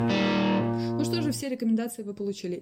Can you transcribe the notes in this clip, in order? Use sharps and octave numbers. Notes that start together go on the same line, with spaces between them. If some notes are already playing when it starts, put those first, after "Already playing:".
Already playing: A#2
G3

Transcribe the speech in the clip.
да. Ну что же, все рекомендации вы получили.